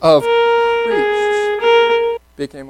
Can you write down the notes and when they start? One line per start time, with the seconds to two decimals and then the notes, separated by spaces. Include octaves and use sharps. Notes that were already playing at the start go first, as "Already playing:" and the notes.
0.22 A#4
0.91 G#4
1.61 A#4